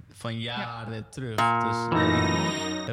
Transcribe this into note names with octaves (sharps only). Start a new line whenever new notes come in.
A#2
F#2 E3 A3 D#4 A#6